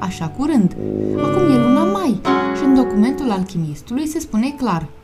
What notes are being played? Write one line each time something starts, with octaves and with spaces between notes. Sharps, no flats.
G#1
C#3 D4
G#3
F#3 G#3 C#4 F#4